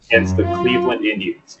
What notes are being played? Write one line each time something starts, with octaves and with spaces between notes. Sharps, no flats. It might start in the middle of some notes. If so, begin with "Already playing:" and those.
F#2
F4